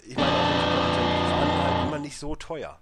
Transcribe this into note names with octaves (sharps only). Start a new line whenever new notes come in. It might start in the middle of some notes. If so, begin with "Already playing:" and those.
F2 D4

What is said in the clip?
Ich meine, auch in Super Nintendo, die waren halt immer nicht so teuer.